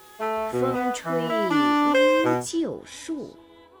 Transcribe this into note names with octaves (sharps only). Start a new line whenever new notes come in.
A3
B2
B3
E3
E4
D4
C5
B2